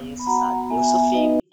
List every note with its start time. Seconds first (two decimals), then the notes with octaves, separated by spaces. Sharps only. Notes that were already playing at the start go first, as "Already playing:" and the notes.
Already playing: B3
0.19 B5
0.26 F#4 F#5 A#5
0.70 B3 E5 G#5
1.14 D#4 B4 D#5